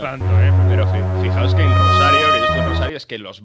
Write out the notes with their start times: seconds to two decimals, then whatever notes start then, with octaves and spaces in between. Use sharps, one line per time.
0.20 F#2
1.55 D#5
2.49 E2